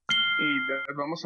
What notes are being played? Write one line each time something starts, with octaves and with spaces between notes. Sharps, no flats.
F6 C7 G7